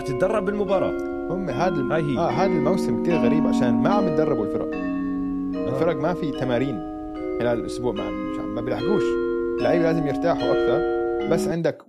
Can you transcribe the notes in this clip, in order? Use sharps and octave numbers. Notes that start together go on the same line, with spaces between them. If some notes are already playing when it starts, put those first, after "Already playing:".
Already playing: C4 F#4 C#5 F5
C#4 F4 C5 D#5 F#5
G#3 C4 F4
F#3 A#3 D#4 F#4 C5
A#3 C#4 G#4 D#5 F#5
D#4 A#4 D#5
F#3 C#4 G#4
C4 D#4 A#4 D#5
D#4 G#4 D#5 F#5
D#4 F#4 C5
C4 D#4 G#4 C5
C4 F4 A#4
C#4 G#4 D#5 F#5
F4 A#4 D#5 F#5
G#3 D#4 F#4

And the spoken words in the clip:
تتدرب بالمباراة. هم هذا الم... هاي هي. آه هذا الموسم كتير غريب عشان ما عم يتدربوا الفرق. آه. الفرق ما في تمارين خلال الأسبوع. ما مش عم- ما بيلحقوش. اللعيبة لازم يرتاحوا أكثر. بس عندك